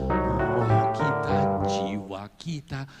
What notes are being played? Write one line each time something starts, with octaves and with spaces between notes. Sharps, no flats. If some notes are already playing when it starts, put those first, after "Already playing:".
Already playing: C2
F#3 D#4
A2 F#4
A4
A2 G4
D3 A#4
G2
G2